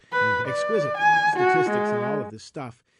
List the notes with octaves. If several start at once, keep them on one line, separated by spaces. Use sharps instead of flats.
B4
D5
G#5
F#4
G#3